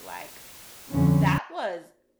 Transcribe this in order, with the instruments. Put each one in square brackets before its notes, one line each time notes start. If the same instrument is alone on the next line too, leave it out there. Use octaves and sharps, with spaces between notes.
[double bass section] F2 C#4 [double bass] D3